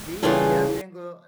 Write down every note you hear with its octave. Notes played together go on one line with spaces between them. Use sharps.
C#3 E3 G3 F4 G#4 A4